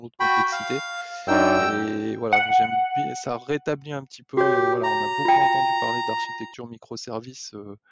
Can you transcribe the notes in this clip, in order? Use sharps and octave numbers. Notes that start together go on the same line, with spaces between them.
F#4 G5 B5
F5
F#2 D4 D#4 G5 E6
F#5
F#4 G4 C#5
A#5
F4 G5